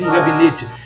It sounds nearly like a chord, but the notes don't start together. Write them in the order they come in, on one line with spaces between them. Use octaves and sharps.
D#5 A#4 D4 F#4 G#5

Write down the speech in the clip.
num gabinete,